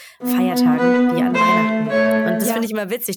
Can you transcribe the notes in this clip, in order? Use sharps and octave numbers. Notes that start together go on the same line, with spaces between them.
B3
B3
B3 B4
A3 C5
A3 C#5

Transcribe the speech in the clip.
Feiertagen wie an Weihnachten. Und das ja. finde ich immer witzig.